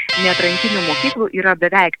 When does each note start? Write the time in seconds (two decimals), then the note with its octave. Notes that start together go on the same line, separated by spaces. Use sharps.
0.09 C5 E5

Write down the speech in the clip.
neatrankinių mokyklų yra beveik